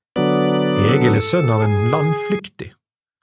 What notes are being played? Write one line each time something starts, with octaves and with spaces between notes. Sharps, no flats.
D3 F#3 B3 D5
A4
G#4